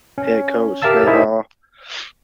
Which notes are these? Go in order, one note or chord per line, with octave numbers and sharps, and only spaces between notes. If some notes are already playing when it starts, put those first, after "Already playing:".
C#4
G4 A#4 E5 F5 A5 E6
D#4 E4 G#4 A#4 C5 E5